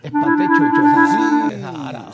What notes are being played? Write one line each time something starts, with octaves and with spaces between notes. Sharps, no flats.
D4
E4
D4
E4
D4
E4
D4
E4
D4
E4
D4